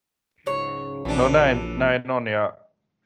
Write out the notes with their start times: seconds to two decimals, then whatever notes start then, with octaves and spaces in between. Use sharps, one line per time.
0.46 C#2 G#2 C#3 F#3 C#5
1.05 A#1 C3 E3 D4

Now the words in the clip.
No näin, näin on, ja